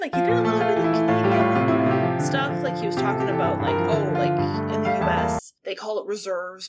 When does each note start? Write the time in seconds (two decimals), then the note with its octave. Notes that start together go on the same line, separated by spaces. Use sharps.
0.13 F3 F4
0.29 A#2
0.45 A3
0.60 A3 F4
0.76 E3
0.84 E4
0.93 A3
1.08 A2 F4
1.24 G3 G4
1.32 F4
1.40 A2
1.55 C3 F4
1.68 C3 E4
1.79 F4
1.86 C3 G4
2.02 F3
2.19 D3
2.34 D3
2.49 F3
2.66 F3
2.82 F3
2.97 C3 G4
3.08 A4
3.13 C3
3.20 G4
3.28 E3 A4
3.44 G2 A4
3.60 G2
3.67 A#4
3.75 F3
3.91 D3 E4
4.07 F3
4.15 F4
4.23 D3
4.38 G2
4.54 A3
4.70 A3
4.85 G3 F5
5.01 E2 A5
5.17 A#3 A5